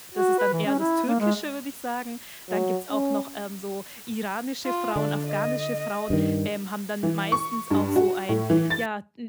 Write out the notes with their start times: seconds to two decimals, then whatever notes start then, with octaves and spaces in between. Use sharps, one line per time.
0.14 F#4
0.39 B4
0.53 E3
0.65 C#4
0.79 E4
1.07 A#3
1.20 G#3
2.50 F#3
2.91 C#4
4.66 F4
4.96 D3 D4
5.27 D#5
6.10 G2 D#3
7.03 E3
7.32 C#6
7.71 G2
7.96 F#4
8.29 A2
8.50 E3
8.70 A6